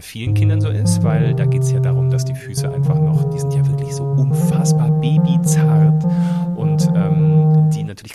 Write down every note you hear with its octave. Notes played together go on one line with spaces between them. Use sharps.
G#2
F3
D#3
C3
C#3
D#3
C#3
C#3
D#3
F3
D#3
D#3
F3
D#3
F3
D#3
F3
D#3
D#3